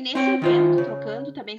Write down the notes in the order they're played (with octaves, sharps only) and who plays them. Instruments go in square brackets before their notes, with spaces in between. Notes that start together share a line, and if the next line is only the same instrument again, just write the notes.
[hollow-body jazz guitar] C4 C#5 G5
D#3 F4 C5
C#3